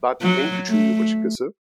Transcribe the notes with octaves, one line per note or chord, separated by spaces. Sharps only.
F#3
A3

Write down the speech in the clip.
Ben en küçüğüyüm açıkçası.